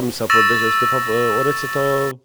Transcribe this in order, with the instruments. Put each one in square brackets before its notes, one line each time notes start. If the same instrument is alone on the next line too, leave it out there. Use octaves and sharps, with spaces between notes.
[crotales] C#6 E6 A6 A#6 E7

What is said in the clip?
mi s-a părut. Deci, este de fapt o rețetă